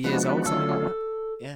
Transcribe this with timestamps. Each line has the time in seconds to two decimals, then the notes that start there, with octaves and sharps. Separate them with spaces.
0.04 F3 G#3 B3 D4 F#4 B4
0.24 B4
0.46 D3 F#3 A3 C#4 F4 A4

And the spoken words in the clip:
years old, something like that. Yeah.